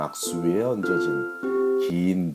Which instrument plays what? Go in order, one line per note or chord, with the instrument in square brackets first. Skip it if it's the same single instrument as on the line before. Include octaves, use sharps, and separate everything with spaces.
[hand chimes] E6
B3 F4 A4
C4 F4 A4 F6
C4 G4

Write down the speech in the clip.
악수 위에 얹어진 긴